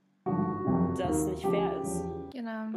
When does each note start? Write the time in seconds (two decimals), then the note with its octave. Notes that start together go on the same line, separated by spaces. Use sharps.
0.26 G#1 G2 D3 F3 F#4
0.65 F#1 F2 C3
1.04 D#2 D#3
1.43 D2 C#3 F3 G4
1.83 E2 C#3 F3